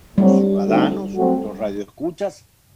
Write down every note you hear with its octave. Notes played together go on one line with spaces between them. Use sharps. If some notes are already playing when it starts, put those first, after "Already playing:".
A2 F#3 G3 C4
D3 A3 C4 D#4 F#4
F#3 A3 C4 F#4